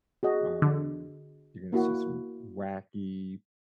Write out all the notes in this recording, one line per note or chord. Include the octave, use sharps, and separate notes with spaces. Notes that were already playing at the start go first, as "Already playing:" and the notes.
F#4 G#4 D#5
D3
A#3 E4 F#4